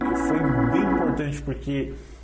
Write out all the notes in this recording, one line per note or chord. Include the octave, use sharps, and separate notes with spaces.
B3 C#4 E4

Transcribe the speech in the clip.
foi bem importante porque